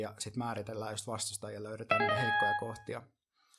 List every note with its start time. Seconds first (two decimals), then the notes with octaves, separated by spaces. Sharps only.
1.91 E5
2.00 G#4
2.09 D#5
2.17 G#5